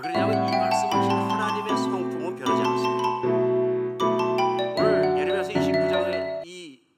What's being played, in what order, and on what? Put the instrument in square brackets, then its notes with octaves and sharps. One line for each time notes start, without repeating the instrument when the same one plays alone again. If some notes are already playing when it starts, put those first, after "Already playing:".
[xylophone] F#5
[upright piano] A2 G3 C4 [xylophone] E5
[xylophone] F#5
F#5
E5 G5
F#5 A5
[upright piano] A2 G3 C4 [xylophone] G5 B5
[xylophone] A5 C6
A5 C6
D6
A5 C6
[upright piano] B2 A3 C4 [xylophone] B5 D6
[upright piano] B2 A3 C4 [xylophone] B5 D6
[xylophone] A5 C6
A5 C6
B5
A5 C6
[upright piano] B2 F#3 A3 E4
[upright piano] B2 F#3 A3 E4 [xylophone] B5 D6
[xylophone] A5 C6
G5 B5
D5
[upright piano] F#2 D3 F#3 [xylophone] E5
[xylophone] F#5
D5
[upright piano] F#2 D3 F#3 [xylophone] E5
[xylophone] E5
D5
E5